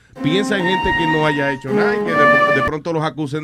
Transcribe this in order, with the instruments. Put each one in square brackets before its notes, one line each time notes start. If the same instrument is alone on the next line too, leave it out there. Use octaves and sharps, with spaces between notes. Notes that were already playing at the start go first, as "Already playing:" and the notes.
[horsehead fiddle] C4
A#5
G#3
D5